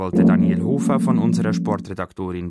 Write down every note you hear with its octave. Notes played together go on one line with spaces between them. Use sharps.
F3 G3 A3 A#3 C#4